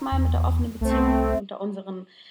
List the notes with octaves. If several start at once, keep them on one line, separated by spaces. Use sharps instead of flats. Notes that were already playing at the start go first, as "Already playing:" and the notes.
E2
C2 A3 C4